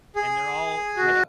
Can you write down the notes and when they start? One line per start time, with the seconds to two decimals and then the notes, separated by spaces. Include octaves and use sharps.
0.16 G#4
0.97 F#4